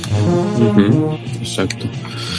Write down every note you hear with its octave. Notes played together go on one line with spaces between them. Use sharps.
G#2
F3
G#3
G#3
C3
D#3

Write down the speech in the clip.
Ujú, Exacto.